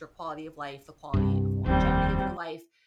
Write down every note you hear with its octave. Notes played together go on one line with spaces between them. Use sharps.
C2 G2
F1 D#2 G3 C4